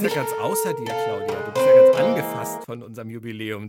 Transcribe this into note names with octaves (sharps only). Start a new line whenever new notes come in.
A4 A#4
A4 F5
G3 G#3
C4 B4 C5
E3 G#3 A#3